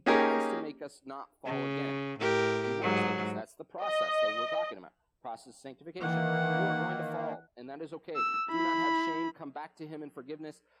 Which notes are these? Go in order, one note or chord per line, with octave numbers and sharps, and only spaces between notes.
A#3 C#4 D#4 G4 G#4 A#4
C#3
A2 G4 A#4
G#2 F#3
D#5
D#3 E3 A#3 F#5
E6
E4 B5